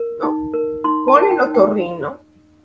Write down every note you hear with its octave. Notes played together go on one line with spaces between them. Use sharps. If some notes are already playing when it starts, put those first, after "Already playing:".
Already playing: A#4
D#4
A#4
D#4 C6
A5
A#4 G5
A5
G5
D#4
G5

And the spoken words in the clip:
¿no? Con el otorrino,